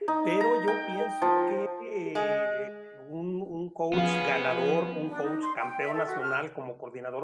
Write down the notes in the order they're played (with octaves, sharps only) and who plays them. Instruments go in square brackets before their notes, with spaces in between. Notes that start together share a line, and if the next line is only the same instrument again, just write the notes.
[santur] D#4
A#5
G5
F3
[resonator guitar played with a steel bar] G#3
[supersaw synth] F3 [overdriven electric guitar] B3 [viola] C#4 G#4 [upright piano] F4 F5
[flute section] D4
D#4
C6
G5
E5
A4
F#4
F6